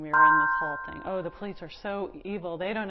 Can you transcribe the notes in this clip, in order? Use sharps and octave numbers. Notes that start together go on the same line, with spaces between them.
A#5 C6 F6 G6